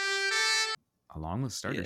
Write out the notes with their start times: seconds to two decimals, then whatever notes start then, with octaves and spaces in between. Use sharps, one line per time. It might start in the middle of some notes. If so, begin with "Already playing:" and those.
Already playing: G4
0.31 A4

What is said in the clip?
along with starter Yeah.